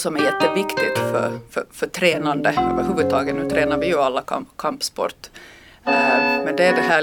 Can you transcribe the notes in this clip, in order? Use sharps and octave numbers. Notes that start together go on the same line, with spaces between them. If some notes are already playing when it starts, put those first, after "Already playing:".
G4
D#4
C5
A#2
D3 D#3
F1 B1 F4 F#5 C6 E6
F#2 C#3 C5
D#1 C#5
C2 D5
C#3 B3 A5
B3 F#4